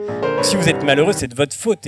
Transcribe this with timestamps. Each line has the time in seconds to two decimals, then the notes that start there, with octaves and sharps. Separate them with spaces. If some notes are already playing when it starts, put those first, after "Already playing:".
Already playing: G#3
0.08 A#1
0.23 D3 A#4 C5
0.38 G2 B4 C#5
0.53 G3
0.68 C2
0.83 G3
0.98 D#3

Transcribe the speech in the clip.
Donc si vous êtes malheureux, c'est de votre faute.